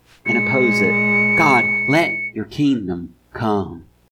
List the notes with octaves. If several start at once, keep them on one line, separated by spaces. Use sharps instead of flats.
A#2 G#3 C#7